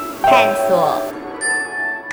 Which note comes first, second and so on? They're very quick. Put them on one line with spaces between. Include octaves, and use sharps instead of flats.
G5 E5 C#5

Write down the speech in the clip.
探索。